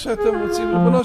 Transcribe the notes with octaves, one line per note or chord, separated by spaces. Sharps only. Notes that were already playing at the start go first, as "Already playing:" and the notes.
G#4
F4
F4
F3